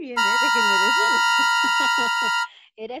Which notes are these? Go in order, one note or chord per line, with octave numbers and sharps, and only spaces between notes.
A#5 B5 F6